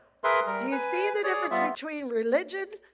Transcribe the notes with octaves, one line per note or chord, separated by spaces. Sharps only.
G#4 A#4 B4 E5 C6
G3 A#4
B4 G#5
G#4 C#5 D5
G3 B3 F4 E5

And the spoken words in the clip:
Do you see the difference between religion